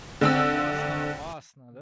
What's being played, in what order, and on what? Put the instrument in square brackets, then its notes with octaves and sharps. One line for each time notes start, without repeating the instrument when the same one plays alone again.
[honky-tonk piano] D3 C4 E6